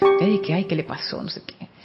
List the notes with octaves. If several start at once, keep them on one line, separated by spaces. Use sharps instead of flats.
G4 C#6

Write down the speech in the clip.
Entonces dije, ay, ¿qué le pasó? No sé qué.